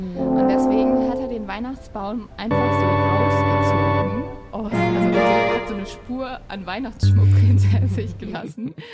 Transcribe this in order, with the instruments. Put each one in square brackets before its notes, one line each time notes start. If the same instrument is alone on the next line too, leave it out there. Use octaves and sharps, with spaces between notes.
[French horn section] D2 C4
[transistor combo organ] G2 C#3 D4 B4 A5 C#6
[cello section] A#2 F#3 G#3 F4
A3 F4 G#4 A#4 D5
[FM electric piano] G2